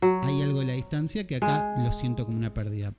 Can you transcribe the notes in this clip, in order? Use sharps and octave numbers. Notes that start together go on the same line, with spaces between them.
F#3
G#3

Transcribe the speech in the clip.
hay algo de la distancia que acá lo siento como una pérdida.